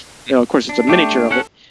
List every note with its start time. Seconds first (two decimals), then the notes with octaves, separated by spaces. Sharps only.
0.69 D4
0.89 A3 G4
1.31 C#4 A4 F#5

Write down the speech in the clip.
you know, of course, it's a miniature of it,